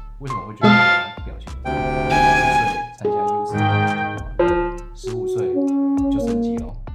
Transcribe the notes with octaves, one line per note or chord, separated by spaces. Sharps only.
C6
B2 G#3 F5 A5 D#6 F6
D2 C3 G5
G#5
G#4
G#2 D#3 G5
F3
F#4
C#4
A#3